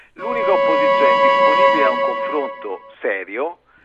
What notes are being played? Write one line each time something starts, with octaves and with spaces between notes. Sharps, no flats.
C#5 B5